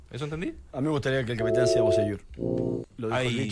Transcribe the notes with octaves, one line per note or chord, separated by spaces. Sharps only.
F4 F#4 A4 C#5 E5
A#1 C3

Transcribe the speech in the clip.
¿Eso entendí? A mí me gustaría que el capitán sea Bosellur. Lo dijo Ahí.